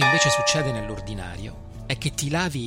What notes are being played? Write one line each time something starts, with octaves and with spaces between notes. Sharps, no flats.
D5 G#5 A#5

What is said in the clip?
invece succede nell'ordinario è che ti lavi